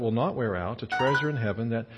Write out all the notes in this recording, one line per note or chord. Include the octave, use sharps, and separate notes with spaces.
F#5
A#5
B5
F#6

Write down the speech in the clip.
will not wear out, a treasure in heaven that